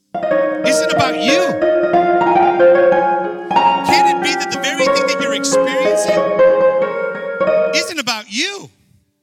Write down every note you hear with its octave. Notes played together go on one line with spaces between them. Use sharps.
F5
D#5
D#4 C#5
A#4 D#5
D#5
D#4 F5
D#4 C#5
F4 D#5
D#5
F4 F5
A#5
F4 G#5
G5
F5
F4 C5
C#5
F4 G#5
G#4
G#5
C#4 A#5
F4 G#5
G4
C#4
C5
A#4 C#5
C#4
G#4 C5
G#4 D#5
D#5
G#4 C#5
C5
G#4
C5
A#4 C#5
A#4 C#5
C#5
A#4 D#5